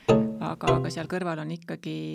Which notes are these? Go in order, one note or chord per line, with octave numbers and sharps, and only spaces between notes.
A2 D3 D#4 G#4 C#5 A5
C3 F4 B4 C5 E5 C#6